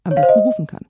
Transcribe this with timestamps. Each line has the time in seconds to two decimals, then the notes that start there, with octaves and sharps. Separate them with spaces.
0.11 C#5
0.17 F5
0.23 C5
0.29 D#5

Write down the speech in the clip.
am besten rufen kann.